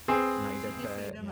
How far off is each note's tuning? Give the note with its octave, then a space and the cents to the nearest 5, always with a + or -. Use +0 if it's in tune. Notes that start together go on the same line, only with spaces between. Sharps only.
C4 +0 G#4 +0 B4 +10